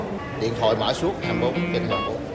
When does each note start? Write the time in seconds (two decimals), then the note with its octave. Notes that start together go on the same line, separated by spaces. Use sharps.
1.23 F3
1.55 F3
1.91 C#5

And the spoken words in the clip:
điện thoại mở suốt 24 trên 24